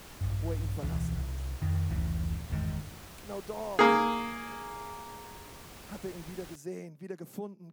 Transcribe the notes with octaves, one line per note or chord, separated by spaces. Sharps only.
A#1 G2
D1 B1 E3
C2
F2 D#3
F1 C#2 A2 E3
G1 E2 G#2 D#3
A#3 G#4